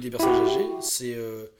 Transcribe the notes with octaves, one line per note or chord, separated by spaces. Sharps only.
E4 F#4 G4